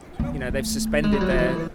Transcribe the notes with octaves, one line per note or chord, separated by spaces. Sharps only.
B3
A3
G#3
G3
F#3
F3
E3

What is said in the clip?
You know, they've suspended their